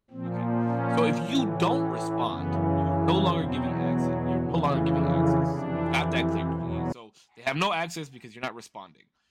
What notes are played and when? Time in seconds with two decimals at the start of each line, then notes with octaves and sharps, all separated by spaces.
0.10 A#2 F3 C4
0.64 C#4
1.18 A2 E3
1.71 C#4
2.23 F#2 C#3 E3 B3
3.30 E2 B2 F#3 C4
4.37 F2 C#3 E3
4.91 D4
5.43 F2 C3 E3 D4
6.50 E2 B2 F#3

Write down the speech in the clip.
Okay. So if you don't respond, you are no longer giving access. You're no longer giving access. So we've got that cleared. So they have no access because you're not responding.